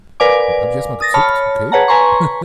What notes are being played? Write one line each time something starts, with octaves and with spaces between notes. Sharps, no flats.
A#4 B4 D5 F5 G#5 D6
D#6 A6 A#6
C#5 A5 B5 F6
G#4 B4 C#5 F#5 A5 A#5
B4 G#5 A#5 C6 C#6